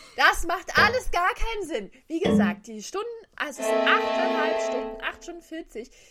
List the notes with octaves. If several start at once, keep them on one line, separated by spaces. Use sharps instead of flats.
F#4 A#4 C5 D#5 G#5 A5
F2 G#2 D3 D#3 F3 F#3
A3 A#3 C4 G#4 D#5 E5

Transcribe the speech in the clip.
das macht alles gar keinen Sinn. Wie gesagt, die Stunden, also es sind achteinhalb Stunden, acht Stunden 40